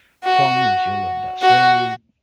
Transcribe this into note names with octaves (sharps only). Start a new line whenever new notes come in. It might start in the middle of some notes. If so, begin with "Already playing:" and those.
F#4
F#4